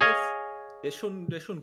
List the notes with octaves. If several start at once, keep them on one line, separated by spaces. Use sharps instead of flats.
G#4 C#5 D#5 F5 G#5